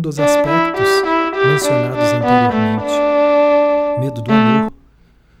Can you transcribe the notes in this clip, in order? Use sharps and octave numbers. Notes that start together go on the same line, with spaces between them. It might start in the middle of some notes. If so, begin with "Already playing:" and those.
D4
E4
G4
E4
G4
D4
D4
B3
A3
D4
A3